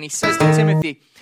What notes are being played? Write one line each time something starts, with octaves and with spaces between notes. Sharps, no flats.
E4
D#3